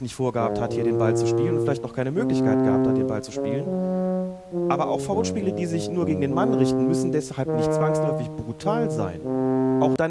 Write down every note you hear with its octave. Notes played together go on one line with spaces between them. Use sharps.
G#2
A#2
C3
C#3
F#3
F3
C#3
F#2
G#2
G#2
F#2
C3
D#3
D#3
C3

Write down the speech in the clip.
nicht vorgehabt hat, hier den Ball zu spielen und vielleicht noch keine Möglichkeit gehabt hat, den Ball zu spielen. Aber auch Foulspiele, die sich nur gegen den Mann richten, müssen deshalb nicht zwangsläufig brutal sein. Auch dann